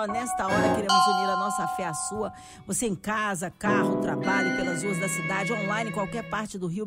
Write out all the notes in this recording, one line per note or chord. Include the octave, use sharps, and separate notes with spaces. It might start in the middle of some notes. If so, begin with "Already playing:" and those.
F#5 C#6
A#1 F#2 D#3 C5 C#5 C#7
F#5 G5 C6 F6
G2 B2 D3 G#3 E4 C5
C4 F#6 C7
E3 C#5 C#7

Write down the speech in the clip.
Ó, nesta hora queremos unir a nossa fé à sua. Você em casa, carro, trabalho, pelas ruas da cidade, online, em qualquer parte do Rio,